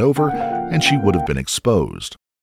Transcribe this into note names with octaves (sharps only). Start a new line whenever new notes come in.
C#3 G5
A#3 F#5
F5
F3 F#5
D4
C#3 G5
A#3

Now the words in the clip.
over, and she would have been exposed.